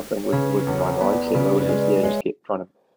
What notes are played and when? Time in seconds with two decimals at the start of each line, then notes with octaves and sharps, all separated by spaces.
0.23 C#5
0.32 C#3 G#4 B4
0.66 E2 A4 C#5
1.01 B3 B4 D5
1.35 C#3 B4 D5
1.69 G#3 B4 D5
2.02 G#3 C#5 E5